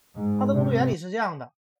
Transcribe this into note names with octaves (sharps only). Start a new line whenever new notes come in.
G#2
C3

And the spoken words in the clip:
它的工作原理是这样的：